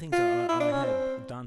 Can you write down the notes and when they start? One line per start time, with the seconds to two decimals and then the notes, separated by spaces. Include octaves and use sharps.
0.12 F4
0.49 E4
0.60 D4
0.72 C#4
0.84 C4